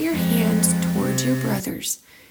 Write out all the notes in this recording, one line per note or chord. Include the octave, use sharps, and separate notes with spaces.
F2 G#3
C3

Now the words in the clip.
your hands towards your brothers.